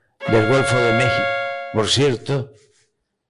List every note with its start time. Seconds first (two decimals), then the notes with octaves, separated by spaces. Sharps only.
0.21 C#5 F5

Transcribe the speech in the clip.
del Golfo de México. Por cierto,